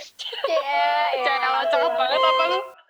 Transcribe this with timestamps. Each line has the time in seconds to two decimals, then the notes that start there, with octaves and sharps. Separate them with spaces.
0.74 F5
1.20 D6
1.63 E5
2.11 C5 C6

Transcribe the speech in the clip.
ya Cewek cakep banget apa lu?